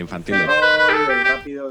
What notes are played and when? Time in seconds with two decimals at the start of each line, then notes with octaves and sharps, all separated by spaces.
0.32 G4
0.48 C5
0.62 B4
0.78 B4
0.89 G4
0.93 A4
1.09 G4
1.24 G4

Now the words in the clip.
infantiles. El Ferrol, el rápido